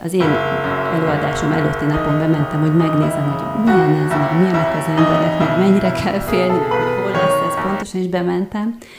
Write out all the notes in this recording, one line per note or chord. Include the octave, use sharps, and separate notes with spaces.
F#1 E4
F#2
F#1
F#1
E3 D#4
D#2
E3 D#4
E4
C#3
D#2 F#4
D#2 E4
D#2 E4
E3 D#4
B1 E4
B1 E4
B1 G#4
A4
B1 B4
D#3 C#5
D#2